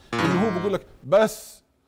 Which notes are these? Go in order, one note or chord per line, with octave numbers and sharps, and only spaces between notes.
A#2
G2
C#3
G#2